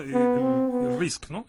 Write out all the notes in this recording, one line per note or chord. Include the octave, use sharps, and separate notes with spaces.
B3
C4
B3